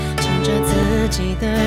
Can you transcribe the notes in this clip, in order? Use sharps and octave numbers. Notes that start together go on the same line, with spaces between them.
C#3 A4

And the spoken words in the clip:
唱着自己的